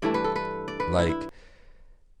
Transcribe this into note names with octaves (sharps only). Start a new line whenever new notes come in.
G2 E3 A3 D4 D5
B4
A4
B4
D5
B4
E4
E4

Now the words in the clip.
like